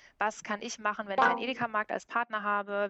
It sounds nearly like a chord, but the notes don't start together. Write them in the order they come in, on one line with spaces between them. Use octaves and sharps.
C4 A#3 B4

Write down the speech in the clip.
was kann ich machen, wenn ich einen Edeka-Markt als Partner habe?